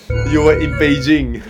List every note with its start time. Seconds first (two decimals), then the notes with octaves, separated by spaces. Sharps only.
0.09 G1 D2 A2 B4 F6 C#7